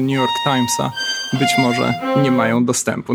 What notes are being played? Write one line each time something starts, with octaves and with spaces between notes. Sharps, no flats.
A#5
G6
F5
C4